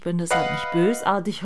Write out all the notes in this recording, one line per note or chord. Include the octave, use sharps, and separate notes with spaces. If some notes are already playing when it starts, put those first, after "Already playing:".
B4 D#5 F5 F#5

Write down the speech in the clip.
bin deshalb nicht bösartig